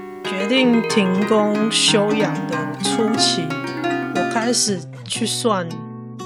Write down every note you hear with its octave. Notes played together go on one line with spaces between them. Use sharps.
G#3 F#4
F#4 A#4
D#4 G#4
F#4 A#4
A#4
C3 G#4
F#4
F#4
G#3 F4
D#4
G#3 C#4
D#3
C#4
D#3 C4
C3
C#4 G#4
C4
A#3
C4
F4
C#4
F4
D#4
F4
C#4
C4
A#3 F4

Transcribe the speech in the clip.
决定停工休养的初期，我开始去算